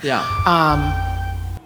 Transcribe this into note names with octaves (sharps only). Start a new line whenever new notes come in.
D6
A1 F2 G5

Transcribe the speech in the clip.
Yeah. Um,